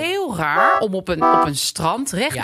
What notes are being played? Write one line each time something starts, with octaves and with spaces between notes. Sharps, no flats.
G4 C#5 E5
B3 E4 G4